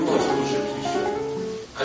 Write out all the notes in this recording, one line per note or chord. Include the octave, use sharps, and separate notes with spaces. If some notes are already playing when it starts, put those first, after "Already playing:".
Already playing: A4
F3 A3 C#4
F#4
C#3 G#4
G#3 D4
C#3
F4
G#3 D4 F#4
G#4
C#3 A4
F#3 A3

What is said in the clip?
можешь скушать еще. А